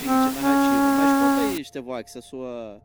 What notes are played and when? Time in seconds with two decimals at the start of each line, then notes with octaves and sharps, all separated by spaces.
0.03 C4
0.37 C#4